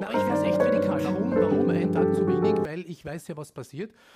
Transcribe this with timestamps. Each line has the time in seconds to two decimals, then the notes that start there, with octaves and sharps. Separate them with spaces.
0.14 G2 A#4 C5
0.29 D#3 C5 D5
0.45 F#3 C5 D5
0.60 A#3 B4 C#5
0.76 G2
0.91 D#3
1.06 F#3
1.20 A#3
1.32 C5
1.36 G2 A4 B4
1.51 D3 G4 A4
1.67 F3
1.82 G#3
1.97 G2 G4 A4
2.12 D3 G4
2.27 F3 F#4 G#4
2.42 G#3 G4 A4